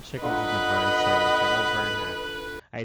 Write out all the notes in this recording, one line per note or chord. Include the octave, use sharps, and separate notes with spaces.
D3 F4 B4 D#5 F#5 A#5 B5